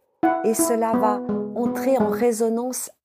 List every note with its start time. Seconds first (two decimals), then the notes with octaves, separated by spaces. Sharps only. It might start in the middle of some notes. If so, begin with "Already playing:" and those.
0.23 E4 F#5
0.59 E4
0.93 B3
1.29 G#3
1.66 B3
2.00 G#3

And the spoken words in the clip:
Et cela va entrer en résonance